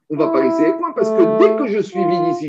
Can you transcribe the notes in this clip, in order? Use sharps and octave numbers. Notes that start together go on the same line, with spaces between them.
E4
A3
F4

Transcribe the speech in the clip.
On ne va pas laisser les coins parce que dès que je suis vide ici,